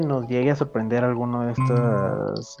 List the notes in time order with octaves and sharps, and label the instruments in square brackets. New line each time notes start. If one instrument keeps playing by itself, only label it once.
[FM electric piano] C3 C6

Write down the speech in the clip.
nos llegue a sorprender alguno de estas